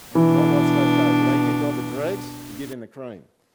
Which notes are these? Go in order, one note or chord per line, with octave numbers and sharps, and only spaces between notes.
B2 E3 D4